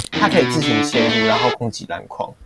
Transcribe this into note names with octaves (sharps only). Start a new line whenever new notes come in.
F2 D#3
B2
D3
A#2 D4
A3
G#4 A4